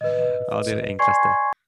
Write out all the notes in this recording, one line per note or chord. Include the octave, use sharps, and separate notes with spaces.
B4 D#5
D5 G#5 C6 C#6 G#6 C7